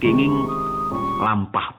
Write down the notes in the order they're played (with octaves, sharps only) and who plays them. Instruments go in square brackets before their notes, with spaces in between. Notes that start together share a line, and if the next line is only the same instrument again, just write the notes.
[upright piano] C#2 C3 D#3 G#3 [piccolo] C#6
[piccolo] C#6
D#6
[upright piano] A#2 G3 C#4 G4 [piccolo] C#6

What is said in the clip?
kenging lampah